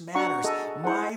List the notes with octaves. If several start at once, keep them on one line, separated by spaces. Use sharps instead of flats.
D4 F#4 F#5 A#5 C#6
G#4 A4 D#5
E4 G#4 C5 F#5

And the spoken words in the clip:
matters. My